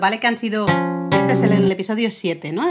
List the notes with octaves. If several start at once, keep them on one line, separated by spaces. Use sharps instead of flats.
F3 C#4
C3 F#3 G3 C#4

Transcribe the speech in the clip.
Vale que han sido... Ese es el, el episodio 7, ¿no?